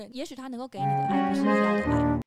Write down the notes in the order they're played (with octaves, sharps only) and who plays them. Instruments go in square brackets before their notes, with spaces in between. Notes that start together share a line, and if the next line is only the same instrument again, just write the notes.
[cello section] C#3 [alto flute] G5
[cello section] G3 C#4 F#4
[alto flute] G#3 [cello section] G#4 C5 D#5
[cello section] D#2 A#2 [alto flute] D4